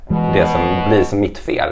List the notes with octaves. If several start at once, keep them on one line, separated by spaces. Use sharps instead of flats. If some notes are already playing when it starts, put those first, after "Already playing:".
B2 E3 G#3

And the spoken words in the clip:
det som blir som mitt fel.